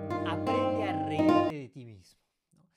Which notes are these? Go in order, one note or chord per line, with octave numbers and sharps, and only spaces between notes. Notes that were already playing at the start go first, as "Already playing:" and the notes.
Already playing: G2 D#3
F4
C4
D#4
F4